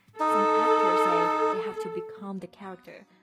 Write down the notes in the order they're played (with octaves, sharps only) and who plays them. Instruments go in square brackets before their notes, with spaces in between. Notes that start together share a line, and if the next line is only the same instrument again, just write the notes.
[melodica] D#4 [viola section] A4